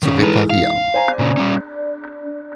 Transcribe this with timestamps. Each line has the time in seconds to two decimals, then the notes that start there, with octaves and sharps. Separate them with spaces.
0.03 D#3 C#4
0.22 E3 G#3 D#4 A4 B4
0.50 F5
0.94 C5 G#5 A#5
1.19 A#2 C#3
1.37 G3 C#4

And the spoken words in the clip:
zu reparieren.